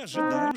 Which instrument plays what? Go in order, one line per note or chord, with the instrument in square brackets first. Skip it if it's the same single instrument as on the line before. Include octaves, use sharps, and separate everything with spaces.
[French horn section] C4 [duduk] D#4
[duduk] D4